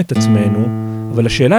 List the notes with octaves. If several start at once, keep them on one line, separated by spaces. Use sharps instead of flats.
A2